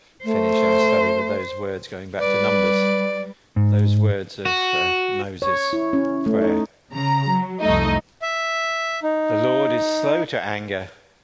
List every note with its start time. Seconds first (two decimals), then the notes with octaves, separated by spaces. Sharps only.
0.25 A3 C5
2.19 G3 B4 D5
3.56 G#2
4.46 F#4
5.42 C#5
5.73 E4
5.93 C#4
6.26 A3
6.42 D#4
6.92 C#3 A#5
7.28 F#3
7.62 C2 F2 G3 A3 D#4 D#5
8.22 E5
9.03 D#4